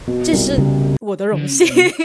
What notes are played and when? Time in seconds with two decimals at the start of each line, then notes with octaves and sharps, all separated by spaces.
0.07 B2
0.33 C2
0.58 C#3 G3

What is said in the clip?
这是我的荣幸。